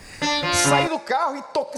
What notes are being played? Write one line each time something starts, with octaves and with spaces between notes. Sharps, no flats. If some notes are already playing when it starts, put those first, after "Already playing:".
D4
F3
C#3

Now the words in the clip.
sair do carro e.